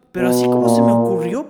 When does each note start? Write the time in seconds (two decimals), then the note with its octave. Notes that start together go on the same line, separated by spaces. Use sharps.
0.18 B2
0.62 A#2